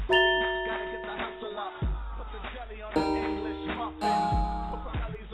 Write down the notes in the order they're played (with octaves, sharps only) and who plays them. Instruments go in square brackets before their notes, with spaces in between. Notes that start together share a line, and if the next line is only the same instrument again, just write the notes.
[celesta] F#4 E5 A#5 A6 F7 G7
[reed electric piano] D2 D#4 A#4 [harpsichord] G3
[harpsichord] F3 G#3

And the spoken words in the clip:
Fetty, gotta get the hustle up. Put the jelly on them English muffins. Put the bellies